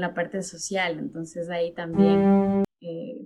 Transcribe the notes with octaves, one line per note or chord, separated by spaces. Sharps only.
G3